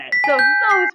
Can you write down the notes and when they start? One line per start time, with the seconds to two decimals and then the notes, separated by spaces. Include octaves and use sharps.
0.12 B6
0.24 G#5
0.39 G6
0.71 C7